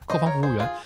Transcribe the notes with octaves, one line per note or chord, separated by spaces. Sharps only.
C5 D#5
A#4 C#5
G#4 C5
F4 G#4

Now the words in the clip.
客房服务员